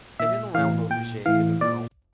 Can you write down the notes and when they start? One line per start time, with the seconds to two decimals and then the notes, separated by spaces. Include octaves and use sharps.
0.20 A#2 E5
0.54 A2 E3 F5
0.90 A#2 G5
1.26 A2 E3 F5
1.61 A#2 D5